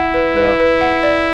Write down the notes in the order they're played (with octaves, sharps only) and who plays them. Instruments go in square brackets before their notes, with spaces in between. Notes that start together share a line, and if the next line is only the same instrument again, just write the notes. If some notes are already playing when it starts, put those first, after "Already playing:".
Already playing: [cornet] E4 [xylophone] F#5
[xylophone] B4
B4
B4
F#5
D5